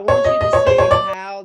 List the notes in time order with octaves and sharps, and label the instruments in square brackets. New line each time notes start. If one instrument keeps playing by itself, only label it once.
[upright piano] C#5
D#5
D#5
C#5
C5
C#5
D5